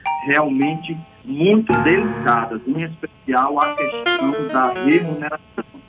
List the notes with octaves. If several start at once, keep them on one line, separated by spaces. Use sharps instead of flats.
G5 A#5
G5
D2 A#2 G#5 A5 F6
D4
D5
A#3
F4
E4
A3
D#4
F#4
F#3
G#4
E3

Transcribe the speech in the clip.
realmente muito delicadas, em especial a questão da remuneração